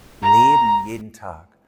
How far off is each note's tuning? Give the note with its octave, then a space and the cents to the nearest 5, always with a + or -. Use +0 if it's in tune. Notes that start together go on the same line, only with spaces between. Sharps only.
A#5 +5